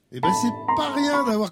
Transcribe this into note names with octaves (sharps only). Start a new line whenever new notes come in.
A5 B5
A#5 C6
B5 C#6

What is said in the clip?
Eh ben c'est pas rien d'avoir